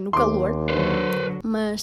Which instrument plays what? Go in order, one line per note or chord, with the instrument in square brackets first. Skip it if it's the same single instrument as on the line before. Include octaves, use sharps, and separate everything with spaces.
[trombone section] D#2 [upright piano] C6 D6
[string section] D3 F#3 [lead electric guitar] B4 C5